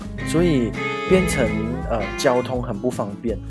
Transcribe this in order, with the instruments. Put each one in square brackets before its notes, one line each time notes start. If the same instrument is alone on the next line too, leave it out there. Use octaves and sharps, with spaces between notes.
[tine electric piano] C3 A#6 [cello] C4
[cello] G#4 A4
[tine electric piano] C#2 E3
[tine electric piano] F3 [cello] F4